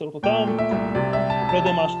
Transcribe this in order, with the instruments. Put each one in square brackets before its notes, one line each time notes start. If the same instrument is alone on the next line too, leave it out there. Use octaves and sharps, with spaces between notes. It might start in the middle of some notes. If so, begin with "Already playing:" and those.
[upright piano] A#2 [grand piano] G5
[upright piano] A3
[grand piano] E5
[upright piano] C2
[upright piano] C3 [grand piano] D5
[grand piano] E5
[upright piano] G3
[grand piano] A5
[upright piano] C2
[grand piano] A5
[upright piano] F3 [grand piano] A5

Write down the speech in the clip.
לראות אותם, הוא קצת לא יודע מה לעשות